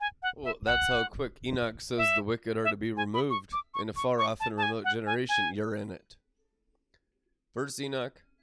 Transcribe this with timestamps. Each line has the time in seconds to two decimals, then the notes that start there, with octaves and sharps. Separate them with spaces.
0.01 G#5
0.22 F#5
0.44 E5
0.66 F#5
1.98 E5
2.64 E5
2.97 G#5
3.14 B5
3.30 C#6
3.53 D6
3.74 C#6
3.96 C#6
4.18 C#6
4.40 A5
4.58 A5
4.63 G#5
4.84 F#5
5.07 G#5
5.29 G#5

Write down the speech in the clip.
Well, that's how quick Enoch says the wicked are to be removed. In a far off and remote generation, you're in it. First Enoch,